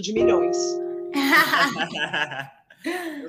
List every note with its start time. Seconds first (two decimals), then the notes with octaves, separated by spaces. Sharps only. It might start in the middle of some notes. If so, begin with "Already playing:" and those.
0.17 F4 G4 D#5